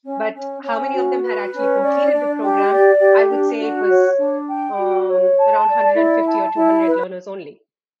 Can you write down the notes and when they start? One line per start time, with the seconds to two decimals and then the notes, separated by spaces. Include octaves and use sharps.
0.03 C#4
0.33 C#4
0.62 C#4
0.92 F#4
1.22 B4
1.52 C#4
1.82 D5
2.11 D4
2.41 G4
2.71 D5
3.00 G4
3.29 D4
3.60 F#4
3.89 C#5
4.18 D4
4.48 G5
4.77 F#4
5.08 C#5
5.37 A5
5.67 D5
5.96 E4
6.26 A5
6.55 E4
6.86 B4